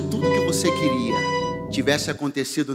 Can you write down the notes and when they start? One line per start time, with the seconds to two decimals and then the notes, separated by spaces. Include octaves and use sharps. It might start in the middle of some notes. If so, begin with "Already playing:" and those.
Already playing: F#2 D3 G3
0.22 F#2 B4 B5
0.52 G3
0.66 C5 C6
0.80 F#2
1.10 D#3 B4 B5
1.39 A#1
1.68 G#2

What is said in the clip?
tudo que você queria tivesse acontecido